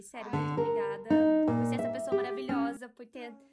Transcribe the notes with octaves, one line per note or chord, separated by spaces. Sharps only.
D3
A#4
D#4
A#2
E5
G4
C#4